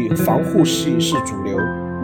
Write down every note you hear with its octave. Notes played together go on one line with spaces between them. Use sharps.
E3
F#3
E3
E3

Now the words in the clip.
防护系是主流。